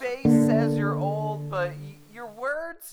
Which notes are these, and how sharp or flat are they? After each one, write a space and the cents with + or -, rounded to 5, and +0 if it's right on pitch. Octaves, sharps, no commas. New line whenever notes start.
D3 +0 A#3 +20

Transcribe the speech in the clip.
face says you're old, but y- your words.